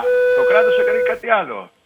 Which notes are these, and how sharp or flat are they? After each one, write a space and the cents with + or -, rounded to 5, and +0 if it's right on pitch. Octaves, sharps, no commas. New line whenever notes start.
B4 +10